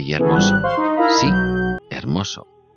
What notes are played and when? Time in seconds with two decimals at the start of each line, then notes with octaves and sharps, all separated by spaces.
0.18 E3 B3 C#4 E4 G#4 A4
0.35 G#1 F3 G3 F#6
0.63 C5 F5 C6 C#6
0.77 D#4
0.96 E4 A#4 D#5 F5 A#5 B5
1.25 B1 F#3 G6